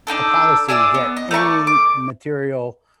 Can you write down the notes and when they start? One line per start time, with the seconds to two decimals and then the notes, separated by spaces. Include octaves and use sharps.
0.07 D4 D#4 G4 A4
0.68 E4 G#4 D5 E6
0.94 B3
1.17 D#5
1.31 A3 D5 A#5 C#6
1.67 D6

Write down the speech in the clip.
a policy that any material